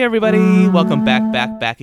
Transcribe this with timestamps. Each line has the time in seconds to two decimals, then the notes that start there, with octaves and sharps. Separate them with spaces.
0.23 F#3
0.81 A3